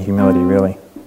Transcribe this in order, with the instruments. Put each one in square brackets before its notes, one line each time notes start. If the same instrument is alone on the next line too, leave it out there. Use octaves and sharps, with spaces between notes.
[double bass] C4